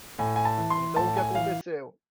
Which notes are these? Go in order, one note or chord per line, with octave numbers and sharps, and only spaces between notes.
A2 G#5
G#5
A5
E3
C6
A2 A5
G#5
E3 F5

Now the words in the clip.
Então, o que aconteceu?